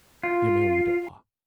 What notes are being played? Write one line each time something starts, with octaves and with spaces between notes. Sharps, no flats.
F4